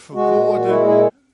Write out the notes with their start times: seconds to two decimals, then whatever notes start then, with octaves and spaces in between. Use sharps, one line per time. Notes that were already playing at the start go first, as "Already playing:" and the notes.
0.14 G#3 F#4
0.32 A#2
0.50 A#2
0.67 G#3 E4
0.84 A#2 E4 G#4